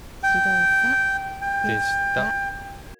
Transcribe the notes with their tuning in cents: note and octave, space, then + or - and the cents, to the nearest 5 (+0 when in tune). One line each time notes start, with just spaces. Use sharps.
G5 -10
G5 +20